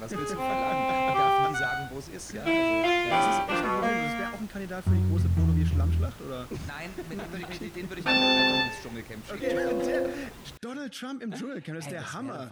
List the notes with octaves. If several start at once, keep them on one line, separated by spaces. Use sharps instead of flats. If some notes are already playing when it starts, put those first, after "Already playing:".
G#4
C4
G4
F#5
E4
F4
F3 B3 C#4 D4 E4 G4
B2 D#3 F3 D4
B2
A#3
F#2
F1
E2
E1
B2 G#3 C4 A5
C4 C#4 F4 B4 C5